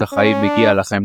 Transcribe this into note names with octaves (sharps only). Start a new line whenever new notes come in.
C#4
D4